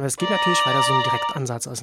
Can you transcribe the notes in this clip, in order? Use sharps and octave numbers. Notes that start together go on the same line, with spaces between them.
D5 A#5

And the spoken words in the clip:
Und es geht natürlich, weil da so ein Direktansatz ist.